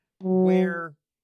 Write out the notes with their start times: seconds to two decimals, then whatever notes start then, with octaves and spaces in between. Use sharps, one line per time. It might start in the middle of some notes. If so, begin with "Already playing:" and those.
0.23 F#3